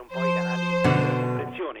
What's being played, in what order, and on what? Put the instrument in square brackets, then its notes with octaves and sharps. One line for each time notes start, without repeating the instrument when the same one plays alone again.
[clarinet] F3 [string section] C5
[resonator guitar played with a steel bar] F#2 D3 [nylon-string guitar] B2